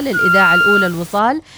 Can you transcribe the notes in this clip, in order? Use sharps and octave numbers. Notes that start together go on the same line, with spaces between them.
F6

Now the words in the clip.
للإذاعة الأولى الوصال